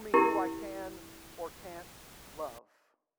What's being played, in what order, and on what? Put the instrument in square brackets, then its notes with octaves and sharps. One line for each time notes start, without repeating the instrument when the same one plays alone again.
[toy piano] E4 G4 A#4